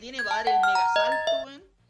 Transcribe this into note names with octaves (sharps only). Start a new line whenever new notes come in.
G#6
A5
F#5
F6
A#5
D#5
A6
E5